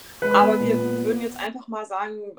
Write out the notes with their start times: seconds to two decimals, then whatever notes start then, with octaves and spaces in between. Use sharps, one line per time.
0.22 G#3 B4
0.41 B3
0.60 A#2
0.79 B3